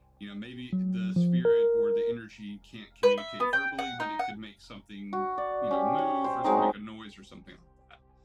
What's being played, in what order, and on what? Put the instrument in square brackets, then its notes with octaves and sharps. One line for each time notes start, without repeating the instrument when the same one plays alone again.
[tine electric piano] F#3
F3
A#4
[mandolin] B4
E5
B3
G5
F#5
D#4
F#5
[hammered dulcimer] F#4
D5
C#4 G4
C#5
C5 G5
F#3 G#3 C4 D#4